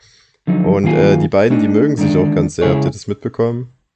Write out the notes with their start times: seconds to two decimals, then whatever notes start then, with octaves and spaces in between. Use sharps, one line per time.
0.47 D3 F3 F#3 D#4
0.83 D#3 F#3 A#3 F4 G#4
1.50 A3 D4 D#4
1.98 D3 D#3 G#3 D4
2.62 C#3 G#3 E4 G#4 C#5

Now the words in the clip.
Und äh, die beiden, die mögen sich auch ganz sehr. Habt ihr das mitbekommen?